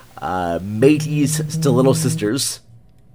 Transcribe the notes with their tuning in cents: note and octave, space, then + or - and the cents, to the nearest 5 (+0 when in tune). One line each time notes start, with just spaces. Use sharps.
D#3 -15
D#3 +45